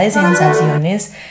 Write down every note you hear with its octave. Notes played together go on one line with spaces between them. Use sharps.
D4
F4
B4
F#4
A3